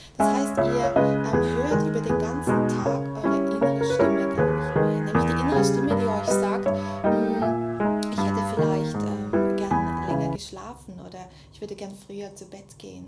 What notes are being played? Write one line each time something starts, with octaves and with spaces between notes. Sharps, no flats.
G#3 C#4 E5 G#5
C#2 C#5 E5
C#5
C#3 G#3 B4 D#5
E2 G#4 B4
D#3 G#3 A#4
E2 G#4 B4
B2 G#3 B3 D#4
C#3 A#4 C#5
G3 C#4 E4
C#3 A#4 C#5
A#4
B4
G3 C#4 E4 A#4 C#5
D#2 G#4 B4
D#3 G#3 G#4 B4
E2 A#4
C#3 G3 G#4
G2 A#4
G3 B3 B4 D#5
G2 C#5 E5
G3 A#3 D#4 D#5 G5
A#2 E5 G#5
G#3
D#4
G2
D#3 A#3
G#2
G3 B3 E4
E2 G#5 B5
C#3 E3